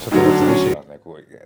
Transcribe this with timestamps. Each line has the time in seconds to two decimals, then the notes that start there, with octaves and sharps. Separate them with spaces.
0.11 D2 D3 F#3 D#4
0.24 D#4
0.30 D4
0.41 D4
0.48 C#4